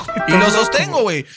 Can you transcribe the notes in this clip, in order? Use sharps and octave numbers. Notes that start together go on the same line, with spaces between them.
E5
G4
A#4